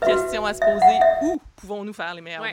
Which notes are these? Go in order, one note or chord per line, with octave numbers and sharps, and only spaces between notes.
F#4 B4 E5
E5
F#5
E5